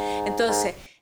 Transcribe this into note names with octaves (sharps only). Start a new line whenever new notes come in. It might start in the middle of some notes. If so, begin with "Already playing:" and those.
Already playing: G#2
G#2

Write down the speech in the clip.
Entonces,